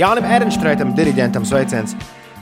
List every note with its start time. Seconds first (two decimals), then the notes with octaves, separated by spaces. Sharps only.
0.20 G3 A#3